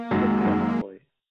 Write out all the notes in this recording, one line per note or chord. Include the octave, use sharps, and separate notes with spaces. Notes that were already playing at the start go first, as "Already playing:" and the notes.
Already playing: A#3
F#2 D#3 F#3 G#3
F#2 D#3 F#3